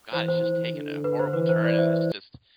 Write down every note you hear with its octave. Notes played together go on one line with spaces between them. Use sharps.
E3 C5
C5
E3
D3
B4
C5
E3 B4
C5
B4 D5
C5 E5